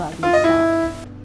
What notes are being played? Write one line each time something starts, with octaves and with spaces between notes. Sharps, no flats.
F4
D#5
E4